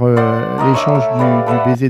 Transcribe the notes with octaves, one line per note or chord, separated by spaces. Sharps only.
C5 D5 F#5 C6
D4 A#4 D#5
C#5 E5 D6 E6
A3
G3 B4 D5 F5
A4 B4 E5 F#5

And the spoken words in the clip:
euh, l'échange du, baiser